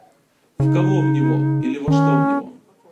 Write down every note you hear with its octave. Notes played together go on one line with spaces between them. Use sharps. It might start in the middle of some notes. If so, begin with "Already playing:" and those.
C#3 D#4
D#3 C#4